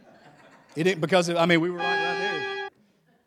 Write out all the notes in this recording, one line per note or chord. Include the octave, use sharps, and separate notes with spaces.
G4 G#5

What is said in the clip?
It didn't because, of, I mean, we were like right there.